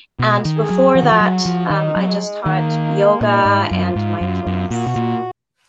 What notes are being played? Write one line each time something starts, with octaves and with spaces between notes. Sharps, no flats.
B2
D#3
G#4
F#3
F3 F#4
D#3
F3
F#3
F3
D#3 D#4
F#3
G#3
D#3 A#3
A#2 D#4
G#2
F4
F#2
G#2
F#2
F#2
A#2 F#4
B2
A#2